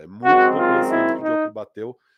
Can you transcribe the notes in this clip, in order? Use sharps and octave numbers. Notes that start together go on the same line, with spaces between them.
F#2 D#3 G#3 C4 F#4
F4
E4
D#4